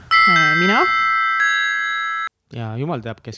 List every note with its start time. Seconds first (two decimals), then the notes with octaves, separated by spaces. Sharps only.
0.11 E6 B6 C7
0.36 G6
1.40 G#6